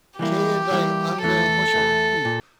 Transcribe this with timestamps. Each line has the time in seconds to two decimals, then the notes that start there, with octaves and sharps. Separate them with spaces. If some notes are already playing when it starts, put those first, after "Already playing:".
0.19 E3 G3 A#3 E4 G4
0.71 E3 G3 A#3 E4
1.23 E2 E3 A3 A4
1.74 E2 E3 A3
2.25 A#2